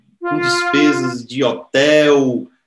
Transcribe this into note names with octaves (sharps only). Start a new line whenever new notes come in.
F4